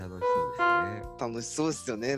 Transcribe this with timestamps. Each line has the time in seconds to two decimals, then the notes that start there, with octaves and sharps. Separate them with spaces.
0.22 B4
0.59 F4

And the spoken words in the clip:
楽しそうですね。楽しそうですよね。